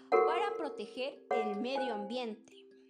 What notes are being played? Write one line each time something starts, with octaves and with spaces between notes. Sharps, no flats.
F#4 G4 A4 A#4 C#5 F#5
G#4 C#5 F#5
C5 G#5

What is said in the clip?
para proteger el medio ambiente